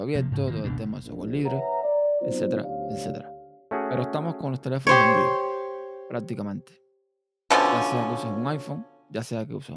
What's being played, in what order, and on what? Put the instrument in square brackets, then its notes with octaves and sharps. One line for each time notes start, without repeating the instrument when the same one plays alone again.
[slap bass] C3 F3 A#3
G#2 C#3
D#3 A#3
F#1 D2 B2 D4
[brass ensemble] A#1
B4 C#5 E5 F#5 A#5
D5
F#3 B3 C4 D#4 F4 C5
D2 G4 C#5 D5 F5
[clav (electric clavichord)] A3 C#4 F#4 G#4
[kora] G4 C5 C#5
[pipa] B2 D3 F3 C#4